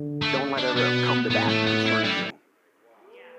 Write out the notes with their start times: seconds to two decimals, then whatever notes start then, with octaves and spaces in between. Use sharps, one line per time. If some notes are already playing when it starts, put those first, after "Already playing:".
Already playing: D3
0.22 A3
0.58 D4
0.76 B2 B3
1.31 A2 B3
1.49 A3
1.67 B3
1.86 E4
2.04 G3